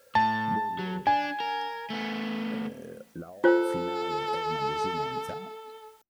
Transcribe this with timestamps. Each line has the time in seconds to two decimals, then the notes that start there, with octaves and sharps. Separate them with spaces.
0.15 A2 A5
0.79 F#3
1.07 D4 G#5
1.40 A#4
1.90 A3 B3
3.44 F4 A4 C5